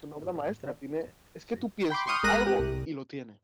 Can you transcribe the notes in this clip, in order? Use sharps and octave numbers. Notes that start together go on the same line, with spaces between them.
G5 B5 C6 D6
C6 C#6 D#6 F6 G6
A1 G#3 A#4 F#6 A#6 D#7
G4
C2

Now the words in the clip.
Es una obra maestra, tiene... es que tú piensas algo y lo tiene.